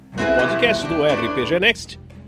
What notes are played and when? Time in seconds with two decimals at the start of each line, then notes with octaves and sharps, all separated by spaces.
0.18 B3 C4 E4 F#4 G#4 B4
0.39 E2 B2 F3 B3 E4 G4
0.82 D4 G4
1.09 A2 D4 B4 D5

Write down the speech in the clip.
um podcast do RPG Next,